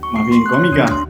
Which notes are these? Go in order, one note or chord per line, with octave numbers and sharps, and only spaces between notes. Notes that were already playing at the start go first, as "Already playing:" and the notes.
C#6
C7
C6
F#6
C#5
D4
C6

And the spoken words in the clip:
más bien cómica.